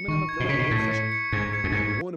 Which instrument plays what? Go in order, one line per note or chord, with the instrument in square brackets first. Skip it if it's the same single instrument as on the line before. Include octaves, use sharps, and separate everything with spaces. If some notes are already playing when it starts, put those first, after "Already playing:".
Already playing: [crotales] C#7
[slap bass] D#3 [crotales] C#6
[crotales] G#6
[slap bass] B2
[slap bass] C#3 [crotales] B6
[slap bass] B2
[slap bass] A2 [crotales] G#6
[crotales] C#7
C#7
[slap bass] G#2 [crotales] G#6
[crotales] C#7
[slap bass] F#2
G#2
[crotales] C#7